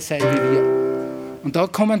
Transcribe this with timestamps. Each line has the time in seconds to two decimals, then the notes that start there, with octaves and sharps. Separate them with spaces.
0.20 C3 E3 G3